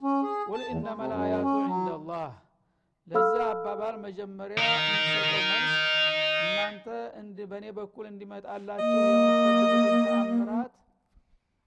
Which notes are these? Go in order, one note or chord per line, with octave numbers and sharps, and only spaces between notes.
C#4
G#4
A5
E2
G#3
C3
F#2
C#4
F#3
A4 F5 B5 E6 F6
D#4 A#4
A#3 D#5